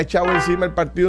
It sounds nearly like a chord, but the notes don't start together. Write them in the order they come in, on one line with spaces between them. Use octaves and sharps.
G#4 F4 B4 G4